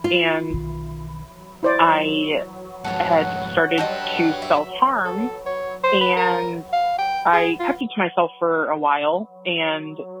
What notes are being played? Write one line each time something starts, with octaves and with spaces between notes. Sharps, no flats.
F4
B1 D#3
E4 C5 D5
F2 G#2 A4 C#5 F#5
D4 G4 A4 C5 D#5
E5
A4
C#5
C5
B4
A#4
F5
G5
G#4
F4